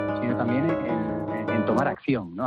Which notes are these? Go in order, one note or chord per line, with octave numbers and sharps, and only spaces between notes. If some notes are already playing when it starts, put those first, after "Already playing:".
Already playing: G#2 B4 D5
G#3
G#2
G#3
G#2 C#5 E5
E3 G#3
G#2
E3 G#3
G#2 B4 D5
F#3 A3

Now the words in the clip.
sino también en, tomar acción, ¿no?